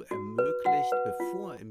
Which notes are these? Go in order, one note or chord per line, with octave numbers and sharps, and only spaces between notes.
F#4
B4
F#4 F#5
B4
F4